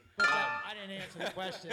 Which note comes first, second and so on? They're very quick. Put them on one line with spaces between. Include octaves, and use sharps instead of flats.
F6 D5 D#6 A5